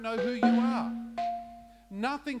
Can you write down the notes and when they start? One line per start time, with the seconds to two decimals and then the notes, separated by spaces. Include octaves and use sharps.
0.18 B4
0.43 A#3
1.18 F5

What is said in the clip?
know who you are. Nothing